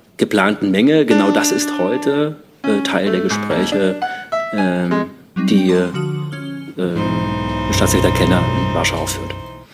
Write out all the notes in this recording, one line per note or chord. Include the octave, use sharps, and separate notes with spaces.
D4
C#4
A3
G#2
D#2
D4
F#5
E5
G#5
G#3
F#3 G3 C4 D#4
G5 G6
A5 C6 D6 D#6 D#7
D3 F3 F#4 D#6
C#4 F6 G7
B1 G#2 E3 D#4 C5
F#2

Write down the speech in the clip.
geplanten Menge. Genau das ist heute äh, Teil der Gespräche, ähm, die ähm, Staatssekretär Kenner in Warschau führt.